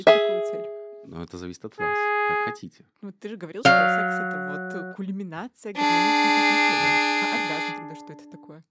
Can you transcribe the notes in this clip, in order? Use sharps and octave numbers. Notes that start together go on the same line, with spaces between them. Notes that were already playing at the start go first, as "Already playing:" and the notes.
G#4 E5
G#4
F#3 F5
D4 G#4